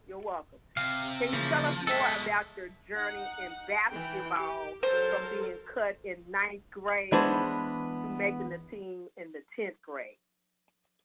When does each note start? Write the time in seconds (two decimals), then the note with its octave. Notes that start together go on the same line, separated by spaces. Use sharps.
0.77 C3 F5
1.33 C#3 E3 F3 A#3
1.87 B2 G#3 A4 E5
2.93 D#4 F#5
3.91 E3 G5
4.38 G4
4.83 F#3 A4 A#4 C5
7.12 E3 G#3 B3 D4 C5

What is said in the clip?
You're welcome. Can you tell us more about your journey in basketball from being cut in ninth grade to making the team in the 10th grade?